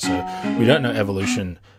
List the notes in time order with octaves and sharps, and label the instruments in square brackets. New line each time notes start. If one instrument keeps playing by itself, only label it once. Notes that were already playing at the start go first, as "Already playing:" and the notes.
[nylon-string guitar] F#3 [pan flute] C#4
[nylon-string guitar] G#3 [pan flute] C#4
[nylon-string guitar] A#3
B3
C#4
[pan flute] B3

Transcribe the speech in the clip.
So we don't know evolution